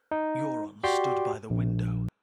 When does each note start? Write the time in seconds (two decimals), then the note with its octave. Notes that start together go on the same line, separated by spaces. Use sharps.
0.11 D#4
0.84 F#4 G4 D5 G5 C6
1.50 A#1